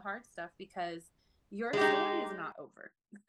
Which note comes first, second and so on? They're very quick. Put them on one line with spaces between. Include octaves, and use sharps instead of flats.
G#3 G4 D#4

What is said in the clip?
hard stuff because your story is not over.